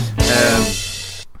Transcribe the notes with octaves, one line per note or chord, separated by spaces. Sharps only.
C#3 F#3 A3
A3 C#4
C#3 F#3 A3